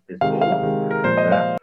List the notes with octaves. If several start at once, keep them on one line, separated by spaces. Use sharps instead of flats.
C3 D#3 G#3 F5
F5
F5
C3 D#3 G#3
A#4
A#2 F3 G#3 C5
D#5
F5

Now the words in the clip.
pessoas, né?